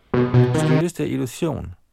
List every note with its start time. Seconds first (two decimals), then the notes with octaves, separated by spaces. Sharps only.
0.14 B2
0.34 B2
0.54 D#3